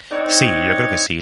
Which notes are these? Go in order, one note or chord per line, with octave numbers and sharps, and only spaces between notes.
C4 D4 D#4 C#5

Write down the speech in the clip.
Sí, yo creo que sí.